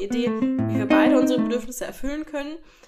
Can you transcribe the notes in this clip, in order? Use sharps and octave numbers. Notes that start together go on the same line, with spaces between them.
B3
A3
C4
A2
C4
C4 D#4 D#5
C4
C4
A3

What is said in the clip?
Idee, wie wir beide unsere Bedürfnisse erfüllen können?